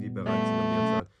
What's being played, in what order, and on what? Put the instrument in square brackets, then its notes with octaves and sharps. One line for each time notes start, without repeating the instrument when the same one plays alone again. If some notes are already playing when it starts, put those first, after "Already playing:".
Already playing: [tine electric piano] A#2 G3 B3
[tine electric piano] A#2 G3 B3 [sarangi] A3
[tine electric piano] B2 F#3 A#3 C#4